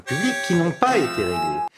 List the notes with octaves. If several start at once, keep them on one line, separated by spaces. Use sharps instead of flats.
G4 C#5
F3 A3 C4 E6
G#5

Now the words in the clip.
publique qui n'ont pas été réglés.